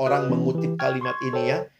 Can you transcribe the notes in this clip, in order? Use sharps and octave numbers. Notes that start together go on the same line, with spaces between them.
F#4 G4 B4 D#5 D#6 F#6
E3 B3 C#4
E3 G4
G5 C#6 F6 G#6
C6 C#6 G#6
A4 C5 C#5 G5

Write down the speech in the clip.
orang mengutip kalimat ini ya